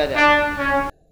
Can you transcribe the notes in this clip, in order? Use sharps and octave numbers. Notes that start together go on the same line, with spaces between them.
D4
C#4